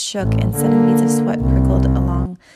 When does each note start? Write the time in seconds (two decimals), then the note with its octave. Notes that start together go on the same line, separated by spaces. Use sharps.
0.20 A1
0.57 D3 A#3
1.41 C2